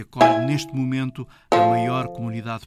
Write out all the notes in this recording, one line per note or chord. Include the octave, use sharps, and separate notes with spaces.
E4 G#5
F3 A4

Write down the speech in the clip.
acolhe neste momento a maior comunidade